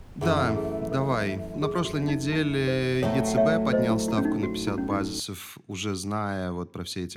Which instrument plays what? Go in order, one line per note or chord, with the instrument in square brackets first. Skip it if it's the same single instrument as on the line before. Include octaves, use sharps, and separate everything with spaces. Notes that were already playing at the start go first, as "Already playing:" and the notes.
[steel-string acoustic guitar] F#2 E3 A3 [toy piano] G#4
[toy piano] G#4
A4
G#4
F#4
C#4
D#4
D#4
C5
[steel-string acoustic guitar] A2 F#3 A3 [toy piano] A4 C#5
[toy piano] F#5
C#5 E5
C5 D#5
E4
E4
C#4
D#4
F#4
E4
C#4
D#4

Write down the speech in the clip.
Да, давай. На прошлой неделе ЕЦБ поднял ставку на 50 базисов, уже зная вот про все эти